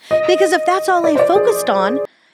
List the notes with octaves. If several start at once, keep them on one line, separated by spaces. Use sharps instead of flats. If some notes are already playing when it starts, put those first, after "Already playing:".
D#5
D5
C5
D5
G#4